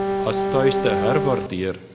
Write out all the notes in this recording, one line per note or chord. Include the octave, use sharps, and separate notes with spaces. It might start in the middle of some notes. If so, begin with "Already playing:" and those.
Already playing: G3
G3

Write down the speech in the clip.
as tuiste herwaardeer